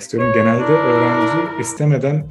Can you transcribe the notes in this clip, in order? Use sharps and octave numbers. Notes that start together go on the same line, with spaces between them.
C#5
D4 E4 A#4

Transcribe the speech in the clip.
istiyorum. Genelde öğrenci istemeden